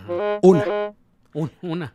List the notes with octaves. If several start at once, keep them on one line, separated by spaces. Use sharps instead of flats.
F3
G#3
G#3
F3
G#3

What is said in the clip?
Una una.